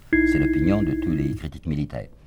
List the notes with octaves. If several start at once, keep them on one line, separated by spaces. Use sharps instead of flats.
B1 D#4 E4 G#6 C7